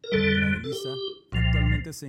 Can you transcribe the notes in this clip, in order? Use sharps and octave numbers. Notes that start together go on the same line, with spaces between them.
A#4
F2 D3 G3 A4
A4
G4
C2 A#2 F3